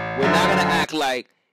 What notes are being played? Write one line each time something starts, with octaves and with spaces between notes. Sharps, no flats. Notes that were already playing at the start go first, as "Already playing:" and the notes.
Already playing: A1
F#2 D3 F3 E5
F5
F#5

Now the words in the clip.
We're not gonna act like